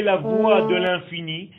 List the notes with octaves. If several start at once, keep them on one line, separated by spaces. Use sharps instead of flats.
A3